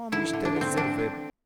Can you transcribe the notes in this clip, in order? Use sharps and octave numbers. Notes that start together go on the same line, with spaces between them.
D3 E4
D3
D4
D3
C4
D3 D4
C4